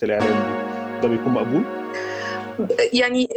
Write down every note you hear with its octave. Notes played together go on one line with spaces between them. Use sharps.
G#2 A#3 F#4 C#5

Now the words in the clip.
الإعلام دي. ده بيكون مقبول؟ يعني